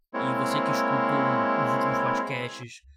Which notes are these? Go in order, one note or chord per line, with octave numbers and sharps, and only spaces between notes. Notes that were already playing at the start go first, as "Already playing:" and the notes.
G#3 A#3 C4 E4 C#5